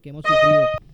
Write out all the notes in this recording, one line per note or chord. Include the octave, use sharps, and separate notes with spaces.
D#5